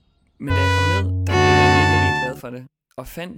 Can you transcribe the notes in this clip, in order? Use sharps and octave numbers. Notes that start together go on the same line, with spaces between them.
F#2 B4
D2 F#4 A5